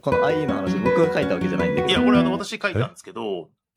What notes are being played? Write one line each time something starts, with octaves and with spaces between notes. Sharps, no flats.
B4
F#4
C#4
F#3
B4
F#4
C#4
F#3
B4
F#4
B3
E3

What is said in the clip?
この IE の話、僕が書いたわけじゃないんだけど。いや、これあの、私書いたんですけど、